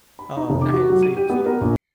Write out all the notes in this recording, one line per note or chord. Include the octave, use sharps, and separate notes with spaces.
B5
D#4
F1
D6
F#4
F#3
D#7
G4
B3
A#4
A#1